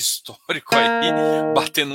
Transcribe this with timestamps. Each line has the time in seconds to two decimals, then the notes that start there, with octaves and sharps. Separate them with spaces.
0.72 A#3
1.06 D#3